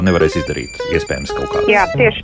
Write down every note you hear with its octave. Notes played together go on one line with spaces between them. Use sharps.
G#6
G4
C5
D7
B4
G#4
D7
G#4
G#4
A#3
E5
C#3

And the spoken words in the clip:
nevarēs izdarīt. Iespējams, kaut kādā. Jā, tieši